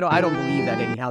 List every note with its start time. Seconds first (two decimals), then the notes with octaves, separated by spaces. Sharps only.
0.12 E3 A4
0.34 G4
0.48 F#3
0.57 G3
0.73 A3